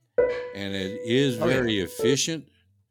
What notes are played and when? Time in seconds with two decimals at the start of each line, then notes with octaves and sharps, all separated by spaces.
0.18 B4
1.99 A4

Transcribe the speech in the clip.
and it is Oh, yeah. very efficient.